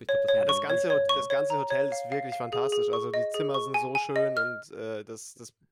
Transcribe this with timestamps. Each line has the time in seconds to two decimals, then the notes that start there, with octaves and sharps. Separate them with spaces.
0.09 C#5
0.28 C#5
0.49 C#6
0.70 C#5
0.90 C#5
1.09 C#6
1.30 C#5
1.50 A#5
1.71 C#5
1.92 F5
2.12 F5
2.32 F5
2.53 G#4
2.72 G#4
2.93 C#6
3.14 D#5
3.34 G#4
3.54 C#6
3.74 G#5
3.95 G#5
4.16 D#5
4.37 F6